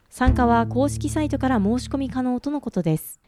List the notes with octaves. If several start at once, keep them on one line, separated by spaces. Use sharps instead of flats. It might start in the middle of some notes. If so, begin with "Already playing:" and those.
D2 A2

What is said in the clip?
参加は公式サイトから申し込み可能とのことです。